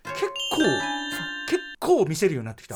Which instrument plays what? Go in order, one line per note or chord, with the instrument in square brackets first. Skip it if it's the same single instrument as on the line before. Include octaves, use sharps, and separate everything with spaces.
[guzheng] F4 C5 C#5
[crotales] F7 G7
[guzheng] C#4 D4 [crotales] G6 A6
[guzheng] E4 G#5
F4 C6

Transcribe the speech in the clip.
結構結構見せるようになってきた。